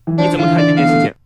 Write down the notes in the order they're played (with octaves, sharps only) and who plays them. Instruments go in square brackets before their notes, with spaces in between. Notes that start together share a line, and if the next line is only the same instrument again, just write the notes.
[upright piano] E3
[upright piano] F3 [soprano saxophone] D4
[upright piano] D3
[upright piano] E3 [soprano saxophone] F4
[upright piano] D3 [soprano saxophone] D5
[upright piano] B3 [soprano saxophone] F5
[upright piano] A3